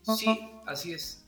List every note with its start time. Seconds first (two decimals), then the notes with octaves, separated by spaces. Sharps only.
0.08 A3
0.27 A3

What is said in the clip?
sí, así es.